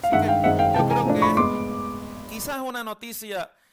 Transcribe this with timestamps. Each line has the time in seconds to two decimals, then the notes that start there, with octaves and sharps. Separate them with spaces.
0.04 F5
0.12 G2 D#3 G#3 E5 F#5
0.28 F5 G5
0.44 F#2 D#3 G#3 C4 E5 F#5
0.59 F5 G5
0.74 C3 E3 G#3 G5 A5
0.90 G#5 A#5
1.06 A2 F3 A3 D4
1.22 B5 C#6
1.37 G#3 B3 C6 D6